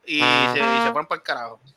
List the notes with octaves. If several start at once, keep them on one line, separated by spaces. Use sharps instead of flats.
B2
A#3